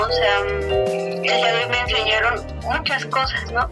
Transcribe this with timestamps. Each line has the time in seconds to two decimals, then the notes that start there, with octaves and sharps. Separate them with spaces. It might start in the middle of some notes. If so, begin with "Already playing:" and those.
0.09 B4 E5 G5
0.69 G4 C5 D#5 F#5 F7
1.29 B4 D#5 G5
1.90 A4 D5 G5 F#7
2.10 F7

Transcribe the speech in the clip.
O sea, el David me enseñaron muchas cosas, ¿no?